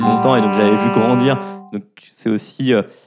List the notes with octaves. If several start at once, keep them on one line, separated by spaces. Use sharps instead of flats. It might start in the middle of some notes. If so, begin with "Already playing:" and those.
G3 F#5 G5 C6